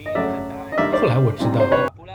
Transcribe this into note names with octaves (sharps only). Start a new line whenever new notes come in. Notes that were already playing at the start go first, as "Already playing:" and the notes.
D#5
C#3 F#3 A3 C#4 D5 E5
D#5
G2 D#3 G3 A#3 D5 E5
C5 D5
C3 E3 G3 C4 D#4
C5
B4 C#5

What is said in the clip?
后来我知道了，